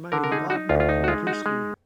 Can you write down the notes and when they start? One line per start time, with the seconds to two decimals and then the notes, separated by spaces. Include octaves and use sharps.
0.12 D3 A#4
0.24 A#4
0.32 D#4 G#4
0.50 D#4 F#4
0.69 D2 F4
0.80 F4
0.89 D#4
1.04 F#4
1.08 G#3 F4
1.27 D#4 F#4
1.46 G#3